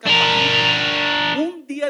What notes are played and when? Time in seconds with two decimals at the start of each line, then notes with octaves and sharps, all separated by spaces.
0.06 D4 A#4